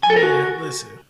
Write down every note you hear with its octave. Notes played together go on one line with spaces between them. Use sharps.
G#5
A4
A#4
F#4